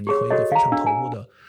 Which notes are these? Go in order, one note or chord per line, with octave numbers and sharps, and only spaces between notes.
G4 G#4 C#5
F#4 G4 A4 C#5 D#5
F5 A#5
D4 F5 E6
G#5